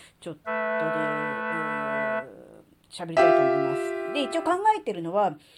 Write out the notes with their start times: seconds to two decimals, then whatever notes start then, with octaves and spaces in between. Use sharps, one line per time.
0.46 A3 B4 E5
3.17 F4 G4 E5